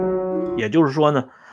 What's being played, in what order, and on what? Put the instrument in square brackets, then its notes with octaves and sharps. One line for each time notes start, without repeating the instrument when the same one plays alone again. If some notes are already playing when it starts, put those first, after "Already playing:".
Already playing: [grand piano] F#3
[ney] D#4
F4